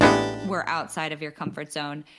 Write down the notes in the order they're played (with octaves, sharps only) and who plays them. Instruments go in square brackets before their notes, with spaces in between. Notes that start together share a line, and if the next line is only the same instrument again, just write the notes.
[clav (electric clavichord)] A1 G#3 B3 [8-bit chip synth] D4 G4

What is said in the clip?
were outside of your comfort zone.